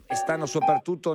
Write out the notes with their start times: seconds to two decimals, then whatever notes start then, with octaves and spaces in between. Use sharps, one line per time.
0.10 F#4 C#5 D5 G5
0.27 F#4
0.61 G5 G#5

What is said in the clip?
e stanno soprattutto